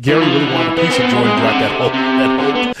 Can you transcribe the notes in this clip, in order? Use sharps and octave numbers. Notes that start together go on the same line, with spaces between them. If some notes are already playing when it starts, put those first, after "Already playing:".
E3
F3
E3
D3
E3
B3
C4
B3
G#3
G#3
C3
D3
C3
C3
D3
B3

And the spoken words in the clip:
Gary really wanted a piece of Jordan throughout that whole, that whole,